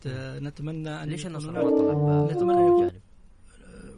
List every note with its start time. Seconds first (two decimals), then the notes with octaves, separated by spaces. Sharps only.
1.56 C#4 D#4 A4 A#4 D5
1.89 D3
2.34 F4